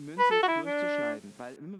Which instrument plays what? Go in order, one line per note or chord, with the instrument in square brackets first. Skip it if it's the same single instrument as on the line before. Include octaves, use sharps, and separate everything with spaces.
[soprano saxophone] B4
A4
F#4
E4
D4